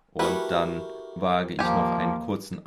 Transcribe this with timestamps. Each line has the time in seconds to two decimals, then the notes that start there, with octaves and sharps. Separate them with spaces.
0.19 A3 E4 F#4 G4 A#4 B4
1.59 D#2 F3 A#3 G4 G#5